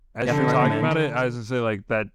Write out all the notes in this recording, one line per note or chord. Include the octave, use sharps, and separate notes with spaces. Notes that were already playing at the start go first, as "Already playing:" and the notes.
D3 F3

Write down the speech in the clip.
As you're talking recommend. about it, I was gonna say like that.